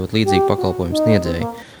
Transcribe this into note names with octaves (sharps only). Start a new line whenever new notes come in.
G4
F#4
D#4
C4
A#3